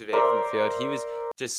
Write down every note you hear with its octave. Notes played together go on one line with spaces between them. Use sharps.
A#4 C5 D5 E5